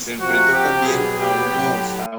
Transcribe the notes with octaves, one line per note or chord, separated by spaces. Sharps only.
C3 F3 F#4
G4
B2 F#3 G#4
G4
A2 F#3